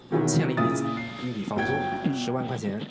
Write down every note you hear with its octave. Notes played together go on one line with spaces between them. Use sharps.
B2 D#3 E3 F#3
A#2 C#3 E4 D#6 A6
C7
G1 F#3 G5 G#6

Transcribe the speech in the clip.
欠了一笔一笔房租，十万块钱。